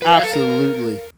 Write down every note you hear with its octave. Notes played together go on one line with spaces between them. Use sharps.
B4
F5
A4
A#4